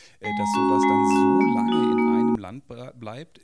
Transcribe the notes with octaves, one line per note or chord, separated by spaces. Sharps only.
G#3 G#5
A#5
C#4 F#4 C#6
A#5
G#3 G#5
C#4 F#4
A#3
D#4 F#4
A#3